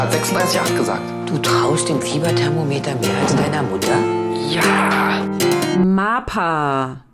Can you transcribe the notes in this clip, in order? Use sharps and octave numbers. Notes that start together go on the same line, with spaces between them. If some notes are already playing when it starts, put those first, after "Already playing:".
Already playing: A#2 G3
A#4
C5
C5
A#2 F3 D5
A#2 F3 C5
A#2 F3
G2 D3 G3 A#4
A2 F3 A4
G2 D#3 G3
F2 D3 F3 G4
F4
D#4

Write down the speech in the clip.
hat 36,8 gesagt. Du traust dem Fieberthermometer mehr als deiner Mutter? Ja. Mapa.